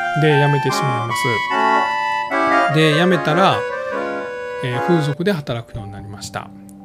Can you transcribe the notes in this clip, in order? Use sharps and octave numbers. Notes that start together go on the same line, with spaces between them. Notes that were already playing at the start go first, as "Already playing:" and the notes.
Already playing: F5 G5
G5 A5
G#3 C#4 F#4 C6 D6
B5 C#6
A3 C#4 F#4 A5 B5
C#4 E4 G4 E5 F#5
D#5 F5
C#5 D#5
C#5
C5 D5
C#4 F4 G#4 C#5 D#5
C5 D5
B4 C#5
C5 D5
D5
G#3 C#4 F4 B4 C#5
C#4 F4 G#4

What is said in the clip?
で辞めてしまいます。で辞めたら、えー、風俗で働くようになりました。